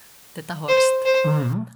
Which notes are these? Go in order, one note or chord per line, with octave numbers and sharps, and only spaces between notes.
C5
C5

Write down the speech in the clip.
Teta Horst. Mm.